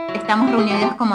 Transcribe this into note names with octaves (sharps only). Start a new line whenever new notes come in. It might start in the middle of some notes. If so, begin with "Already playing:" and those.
Already playing: E4
F#3
F#3
E4
G4
A3 G#4
G4
F3
G4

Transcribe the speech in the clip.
estamos reunidas como